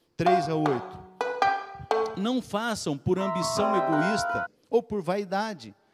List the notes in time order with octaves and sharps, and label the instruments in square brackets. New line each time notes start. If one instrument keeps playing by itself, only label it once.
[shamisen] F#4 G4 F5
F#3
B4
G4
A3
[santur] E5 A#5 C6
C#6
G3 G#3 C4 D#6
E5 G5
A#4 F5 F#5 B5
B4